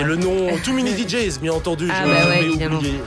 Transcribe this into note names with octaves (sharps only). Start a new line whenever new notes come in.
D3 E3 D4 D#6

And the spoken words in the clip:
est, le nom Too Many DJs, bien entendu, ah, bah je, oublier